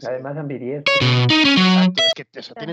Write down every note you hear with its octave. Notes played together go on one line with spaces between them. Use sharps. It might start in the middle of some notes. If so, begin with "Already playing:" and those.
C#5
B2
D#4
C#4
F#3
E5